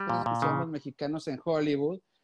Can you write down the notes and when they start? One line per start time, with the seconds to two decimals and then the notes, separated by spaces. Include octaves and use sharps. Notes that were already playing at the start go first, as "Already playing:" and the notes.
Already playing: G3
0.09 A#2
0.26 A#2
0.42 C#3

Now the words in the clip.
cosas que hicieron los mexicanos en Hollywood?